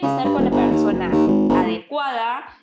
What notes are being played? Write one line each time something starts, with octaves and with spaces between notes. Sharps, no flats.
C#3
G2
E1
G1
D#2
F#1
D#2
G#1
G1
A2